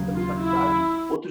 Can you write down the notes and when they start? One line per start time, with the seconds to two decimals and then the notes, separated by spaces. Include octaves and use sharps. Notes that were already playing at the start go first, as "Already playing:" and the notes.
Already playing: D#2 C#3 F#3
0.15 F4
0.43 E4